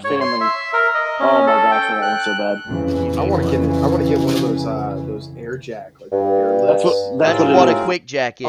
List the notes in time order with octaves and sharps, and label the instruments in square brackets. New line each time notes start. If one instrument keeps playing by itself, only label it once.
[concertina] C#5
C6
E5
A#4
D#5
C#4
A4
G5
F#6
[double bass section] F2 C#3 E3
[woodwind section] G2
[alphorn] A2 [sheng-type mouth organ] C4 G#4 A#4 [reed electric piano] D#4 G4 [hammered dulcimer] F4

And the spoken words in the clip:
family. Oh my gosh, I want one so bad. You I want to get it. I want to get one of those uh those air jack like the air That's lifts. what that's, That's, what, what, a is. quick jack is.